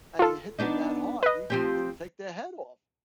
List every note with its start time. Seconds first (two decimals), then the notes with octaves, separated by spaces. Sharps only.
0.19 F4 A4
0.59 B3 D4 D#4
1.23 B4 D#5
1.50 F3 C4 G4